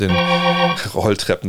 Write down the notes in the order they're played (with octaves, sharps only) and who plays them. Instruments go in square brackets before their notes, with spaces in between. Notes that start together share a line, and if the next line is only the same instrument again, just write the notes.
[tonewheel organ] F3 G5 A#5 C#6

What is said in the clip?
den Rolltreppen